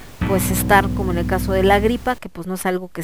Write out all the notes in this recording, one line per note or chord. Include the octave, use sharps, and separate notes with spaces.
B1 G#2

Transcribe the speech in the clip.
pues estar como en el caso de la gripa, que pues no es algo que